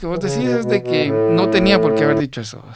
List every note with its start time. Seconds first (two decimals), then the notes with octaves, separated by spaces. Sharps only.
0.13 E3
0.18 C#3
0.38 B2
0.59 B2
0.80 B2
1.01 A2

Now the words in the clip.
que vos decís, es de que no tenía por qué haber dicho eso.